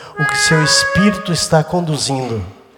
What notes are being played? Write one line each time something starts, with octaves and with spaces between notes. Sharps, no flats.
G#4
B4
C#5
C#5
C#5
D#5